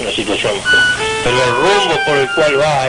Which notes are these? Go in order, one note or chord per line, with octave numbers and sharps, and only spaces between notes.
F#6
A4
B4
G5
F6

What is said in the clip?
una situación mejor. Pero el rumbo por el cual va